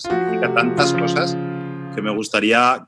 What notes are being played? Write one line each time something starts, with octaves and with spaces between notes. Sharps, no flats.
F4
F3 F#4
A3
C3
F3
C#3 F4
F3